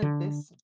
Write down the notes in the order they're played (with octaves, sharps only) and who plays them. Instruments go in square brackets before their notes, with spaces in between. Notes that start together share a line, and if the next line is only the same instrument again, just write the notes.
[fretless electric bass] D3